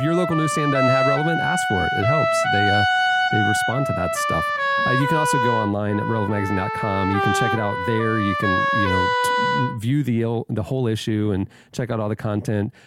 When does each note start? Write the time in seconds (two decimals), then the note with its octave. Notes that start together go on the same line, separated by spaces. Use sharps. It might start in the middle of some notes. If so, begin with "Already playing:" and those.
Already playing: E5
0.31 D5
0.74 E5
1.17 F#5
2.02 E5
2.45 F#5
3.30 F#5
3.72 E5
4.16 D5
4.58 C#5
5.01 B4
5.86 B4
6.29 A4
7.14 G4
7.56 B4
8.00 D5
8.43 C#5
8.86 B4